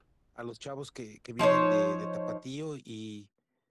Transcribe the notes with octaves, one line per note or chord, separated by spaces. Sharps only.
F3 D#4 C5 C#5